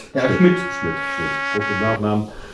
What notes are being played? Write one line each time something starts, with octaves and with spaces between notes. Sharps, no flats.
C#4
C#4